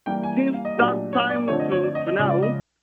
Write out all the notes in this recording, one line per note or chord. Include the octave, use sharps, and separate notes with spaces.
E3 G3 A#3 G5
G#5
F5
D#5
A#2 F#3 A3 D4 G4
C#5
D5
D3 F3 A3 C4 C#5
D#5
C#5
D5
D#5
D#5
C#3 F3 G#3 D5
D5
D#5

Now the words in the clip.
since that time to, to now,